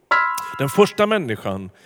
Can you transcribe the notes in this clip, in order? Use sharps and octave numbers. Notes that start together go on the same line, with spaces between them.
B5 C6 E6 F6 G#6 B6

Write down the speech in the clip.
Den första människan